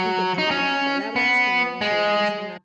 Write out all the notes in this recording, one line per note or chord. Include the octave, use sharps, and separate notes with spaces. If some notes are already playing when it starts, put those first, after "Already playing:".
Already playing: F#3
D#4
C#4
B3
G#3